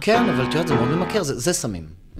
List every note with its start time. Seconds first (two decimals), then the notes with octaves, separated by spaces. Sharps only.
0.14 C#2 B2 F#3 B3
0.71 E2 B2 A3 E4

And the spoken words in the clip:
כן, אבל את יודעת, זה מאוד ממכר, זה, זה סמים.